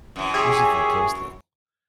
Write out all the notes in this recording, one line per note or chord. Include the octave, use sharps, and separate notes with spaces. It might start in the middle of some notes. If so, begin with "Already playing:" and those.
F#2 E3
G4 G#4 C#5 E5